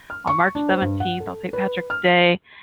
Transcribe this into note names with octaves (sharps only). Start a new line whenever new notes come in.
F6
C#6
D4
C5
G2
F#5
A4
B4
F6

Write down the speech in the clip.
on March 17th on St. Patrick's Day.